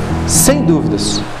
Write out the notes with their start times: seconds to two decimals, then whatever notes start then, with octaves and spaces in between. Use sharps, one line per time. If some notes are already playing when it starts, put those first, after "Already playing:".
Already playing: E1
0.10 E2
0.35 E2
0.60 D#3
0.85 G#1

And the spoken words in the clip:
sem dúvidas,